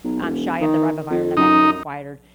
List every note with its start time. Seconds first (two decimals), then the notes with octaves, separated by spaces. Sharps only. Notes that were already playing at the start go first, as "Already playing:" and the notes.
0.04 B1
0.22 E1
0.61 D#3
1.10 F2
1.37 F#2 D#4